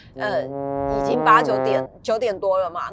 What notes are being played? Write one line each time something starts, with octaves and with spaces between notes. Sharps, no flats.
C3
C#3
D#3
C3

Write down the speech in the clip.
呃，已经八九点九点多了嘛。